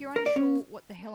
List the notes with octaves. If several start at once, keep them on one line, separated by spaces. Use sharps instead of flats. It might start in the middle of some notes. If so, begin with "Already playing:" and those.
A#4
D5
C#4